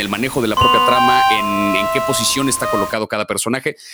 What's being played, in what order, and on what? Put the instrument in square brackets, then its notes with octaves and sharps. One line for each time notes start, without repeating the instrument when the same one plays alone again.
[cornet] B3 [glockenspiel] C6 F7
[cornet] G5
E5
D#5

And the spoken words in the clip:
el manejo de la propia trama, en, en qué posición está colocado cada personaje.